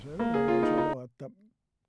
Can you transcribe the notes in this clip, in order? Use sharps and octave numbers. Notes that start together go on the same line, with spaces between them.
A#3
G#4
F4
D#4
D#4